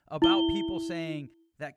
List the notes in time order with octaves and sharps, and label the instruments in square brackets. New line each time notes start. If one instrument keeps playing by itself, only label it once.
[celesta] E4 G7